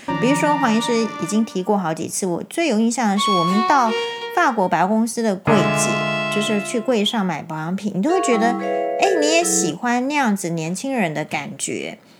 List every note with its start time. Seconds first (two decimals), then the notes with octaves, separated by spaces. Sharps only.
0.08 D#3 F3 C#4 D4 A#5
3.17 C#6
3.52 F#4
3.85 A#4
5.47 D3 G#3 F4 G#4 E5
8.08 F#4 G#4 A#4 F5 C#6
8.32 G3 E4
8.59 G#4 B4 C#5 E5 F5
9.05 G#4 A4 B4
9.42 F#3 E4 A4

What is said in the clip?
比如说黄医师已经提过好几次，我最有印象的是，我们到法国百货公司的柜姐，就是去柜上买保养品，你都会觉得，哎，你也喜欢那样子年轻人的感觉，